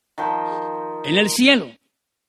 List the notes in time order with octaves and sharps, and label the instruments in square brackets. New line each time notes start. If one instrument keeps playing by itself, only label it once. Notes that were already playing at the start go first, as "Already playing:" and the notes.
[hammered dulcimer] D#3 F3 G5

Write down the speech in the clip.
en el cielo,